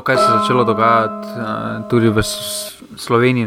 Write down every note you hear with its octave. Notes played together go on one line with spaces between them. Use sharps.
G#3 E5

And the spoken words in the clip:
kar se je začelo dogajati uh, tudi v Sloveniji,